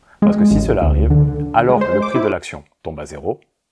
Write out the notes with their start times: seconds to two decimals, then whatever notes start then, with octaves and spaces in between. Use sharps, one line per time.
0.22 G#3
0.51 A1
0.82 D2
1.10 D3
1.69 G#3
1.81 C5
2.02 D6
2.16 E4